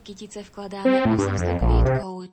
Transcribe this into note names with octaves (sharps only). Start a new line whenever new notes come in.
C4
A2
G2
F2
A#1
C3